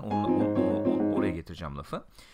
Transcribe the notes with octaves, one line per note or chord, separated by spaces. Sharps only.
G#2 G#5
F3 C4 D#4
G#2 C5
F3 C4 D#4 C#5
G#2
F3 C4 D#4
G#2
F3 C4 D#4